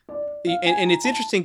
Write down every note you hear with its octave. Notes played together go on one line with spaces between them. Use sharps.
D5
F5
G#5
A#5
A5